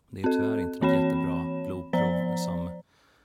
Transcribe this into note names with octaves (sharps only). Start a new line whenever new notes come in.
C4 A4
E3 C4 C#5 B5 E7
F3 C5 D5 A#5